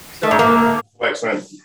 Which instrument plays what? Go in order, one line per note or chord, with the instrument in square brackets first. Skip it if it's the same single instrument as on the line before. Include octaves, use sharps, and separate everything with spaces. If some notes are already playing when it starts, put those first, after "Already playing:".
[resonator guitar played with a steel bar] A3
G#2
A#3